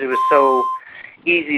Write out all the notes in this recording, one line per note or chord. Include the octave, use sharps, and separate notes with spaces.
C6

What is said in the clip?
it was so easy